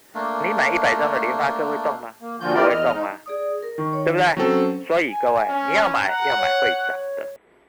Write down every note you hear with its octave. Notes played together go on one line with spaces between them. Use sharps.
A3 A#3 D4
A#3
A#2 D3 F3 F4 F#4 G6
C4 E4 F4 G4 A#4 D5
E2 D#5 F6
D#4
G#4 D5 D#6
A#4
D#3 C#6
C#5
F#3 C4 C#4 A4 C5
G#5
C#4
F#5 A#5
C#5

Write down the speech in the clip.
你买一百张的联发科会动吗？不会动啊，对不对？所以各位，你要买要买会涨的，